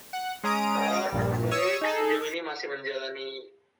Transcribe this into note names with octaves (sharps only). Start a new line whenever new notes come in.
F#5
G#3 C#4 A#5 D#6 D7
A#1 G2 A#2
C#5 C#6 D#6 E6
D#4 G#4 A4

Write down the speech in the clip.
Ah, baik, sejauh ini masih menjalani